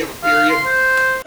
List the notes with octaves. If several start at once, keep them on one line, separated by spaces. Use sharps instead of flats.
F5
C6
C5